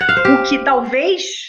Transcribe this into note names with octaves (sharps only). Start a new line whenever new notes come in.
F#5
F5
C5
G4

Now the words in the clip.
O que talvez